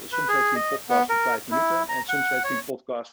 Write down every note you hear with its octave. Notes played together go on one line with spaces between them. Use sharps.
B4
G#4
D#5
B3
A#4
E4
A#5
F#5
C#5